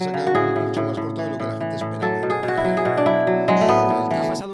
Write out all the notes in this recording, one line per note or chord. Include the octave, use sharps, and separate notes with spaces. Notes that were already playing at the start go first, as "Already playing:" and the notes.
Already playing: F#3
C#3
F#4
A2 G#4
A2
A2
A2
E3
A2
E3
A2
F#3 A4
B2
G#4
B2
F#4
E4
F#3
G#4
B2 F#4
D4
F#3 E4
F#3
F#3 G#3
A3
A2 B3
A2
E3